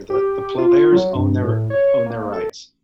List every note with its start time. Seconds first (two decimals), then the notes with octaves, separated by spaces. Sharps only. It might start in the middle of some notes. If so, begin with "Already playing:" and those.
0.10 G4
0.58 F4
0.93 F#3
1.15 G2
1.42 A2
1.70 C#5
2.06 A#3
2.32 A4